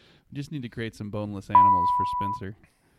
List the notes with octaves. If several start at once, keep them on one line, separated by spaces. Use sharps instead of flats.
B5